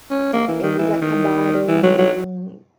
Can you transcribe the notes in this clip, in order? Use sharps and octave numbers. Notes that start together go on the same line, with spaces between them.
C#4
A#3
E3
D#3
E3
D#3
E3
F#3
F#3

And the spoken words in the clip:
eles acabaram